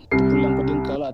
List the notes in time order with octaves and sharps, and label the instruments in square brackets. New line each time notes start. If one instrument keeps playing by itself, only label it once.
[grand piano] C2 C3 G3 C7